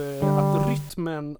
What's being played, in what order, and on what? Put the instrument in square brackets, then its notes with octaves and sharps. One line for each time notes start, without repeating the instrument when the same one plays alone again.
[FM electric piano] D3 [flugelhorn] G3